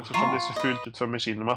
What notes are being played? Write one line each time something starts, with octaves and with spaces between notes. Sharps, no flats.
F4 A#5 C#6
B4 D#5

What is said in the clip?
eftersom det ser fult ut för Machinima.